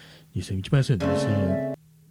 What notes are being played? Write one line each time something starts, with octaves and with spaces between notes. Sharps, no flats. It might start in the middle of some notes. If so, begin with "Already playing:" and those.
C#3 A3 C4 D5
E5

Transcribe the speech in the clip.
2000、一番安いの2000円、